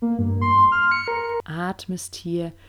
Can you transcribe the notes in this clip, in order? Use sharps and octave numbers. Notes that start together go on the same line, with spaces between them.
A#3
G2
C6
F6
C#7
A#4